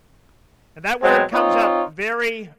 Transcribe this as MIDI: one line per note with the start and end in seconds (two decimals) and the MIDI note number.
1.02 1.23 47
1.02 1.23 54
1.02 1.23 56
1.02 1.23 60
1.33 1.83 60
1.33 1.83 63
1.33 1.83 65
1.33 1.83 73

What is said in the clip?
And that word comes up very